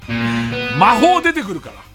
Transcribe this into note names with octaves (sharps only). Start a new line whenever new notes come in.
A#2
B3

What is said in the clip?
魔法出てくるから。